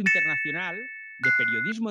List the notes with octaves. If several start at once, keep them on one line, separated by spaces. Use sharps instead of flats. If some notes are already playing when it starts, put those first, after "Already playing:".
A6 A#6 C#7 E7
F#6 C7